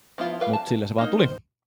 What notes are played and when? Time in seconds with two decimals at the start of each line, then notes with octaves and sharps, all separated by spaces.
0.18 F3 B3 E4 F4
0.40 G3 B4 F5
0.53 A5
0.98 A#3 D#4
1.19 C5